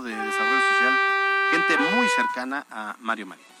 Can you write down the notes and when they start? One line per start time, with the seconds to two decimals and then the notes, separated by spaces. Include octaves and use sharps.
0.13 G4
1.77 B4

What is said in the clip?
de desarrollo social, gente muy cercana a Mario María.